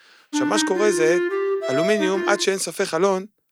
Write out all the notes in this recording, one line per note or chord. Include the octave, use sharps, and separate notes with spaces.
D4
D#4
F4
G4
E5
D#4
F4